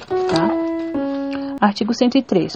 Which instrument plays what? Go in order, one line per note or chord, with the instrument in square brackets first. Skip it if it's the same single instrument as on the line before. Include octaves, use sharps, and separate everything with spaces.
[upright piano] F#4
E4
C#4